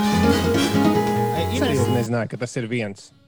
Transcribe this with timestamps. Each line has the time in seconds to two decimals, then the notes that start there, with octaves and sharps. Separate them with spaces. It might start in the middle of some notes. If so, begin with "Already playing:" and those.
Already playing: G#3
0.12 F2 B3
0.23 A#3 C#4
0.33 G#3 B3 D#4
0.44 A#3 C#4
0.54 G#2 C#4 F4
0.74 G#3 C#4 F4
0.84 B3 D#4
0.94 A#2 G#4 B4
1.16 A#2
1.36 F#2
1.57 G#3
1.77 G#2 A#4
1.85 G#4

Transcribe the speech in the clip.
Ei, Es ilgi nezināju, ka tas ir viens.